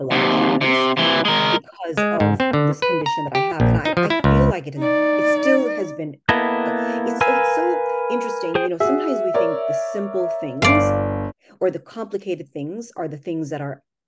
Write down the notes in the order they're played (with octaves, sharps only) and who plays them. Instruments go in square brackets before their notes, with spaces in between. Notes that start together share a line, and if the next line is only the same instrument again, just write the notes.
[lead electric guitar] D#2 C3
C3
C3 E3
G#3 A#4
[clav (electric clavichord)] G#3
G#2
C4
D3
B4
A#5
G4
A#1
D#4
F3
E4
C#2
[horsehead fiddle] D#4 D5
[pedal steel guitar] A#3 B3 E4 A4 D#5
A#4 B4 F5 G#5 E6
G#4 C5 G5
[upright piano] F#4 G#4 [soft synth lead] E5
[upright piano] A#4 C#5 D5
[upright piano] G1 [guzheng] D5 F5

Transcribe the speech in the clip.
a lot of treatments mm-hmm. because of this condition that I have, and I, I feel like it has, it still has been. Uh, it's it's so interesting, you know. Sometimes we think the simple things or the complicated things are the things that are